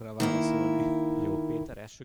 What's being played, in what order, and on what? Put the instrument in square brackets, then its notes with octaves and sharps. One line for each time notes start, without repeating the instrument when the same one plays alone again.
[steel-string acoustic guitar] D#3 A#3 E4